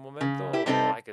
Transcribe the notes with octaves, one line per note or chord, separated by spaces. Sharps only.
C#3
E4 G4
C3 G3 C4 D#4 F#4 A4